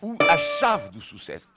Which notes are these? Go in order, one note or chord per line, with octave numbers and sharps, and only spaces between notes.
D5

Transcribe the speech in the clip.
a chave do sucesso.